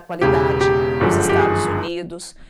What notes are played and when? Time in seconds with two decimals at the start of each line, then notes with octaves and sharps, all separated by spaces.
0.21 E1 E2 C#3 G4
0.61 G4
1.00 G1 F#2 D3 F3 G#3
1.29 G4
1.39 G#4